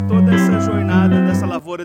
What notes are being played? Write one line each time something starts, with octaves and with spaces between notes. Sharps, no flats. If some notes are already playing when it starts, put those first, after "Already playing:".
Already playing: G2
F#3
C4 E4 G4
G2 E4
G2
F#3
C4
G2